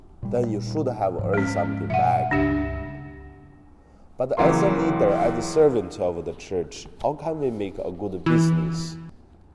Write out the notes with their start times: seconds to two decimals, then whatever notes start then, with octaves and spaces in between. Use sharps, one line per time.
0.23 A#2 G3
1.19 G#2 F3
1.34 G#3 C#4
1.90 G2 B2 E5 F#5
2.31 C#2 G2 C#3 D4 G4 E5
4.37 C#2 E3 F#3 A#3 C6
8.26 E3